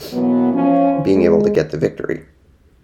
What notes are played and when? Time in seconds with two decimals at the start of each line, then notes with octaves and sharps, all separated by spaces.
0.13 B2 E3 F#3 A#3 B3
0.53 F3 C#4
1.14 G#3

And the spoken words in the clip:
being able to get the victory.